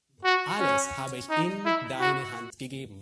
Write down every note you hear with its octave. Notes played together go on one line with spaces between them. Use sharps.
F#4
C#4
D#4
E4
F#4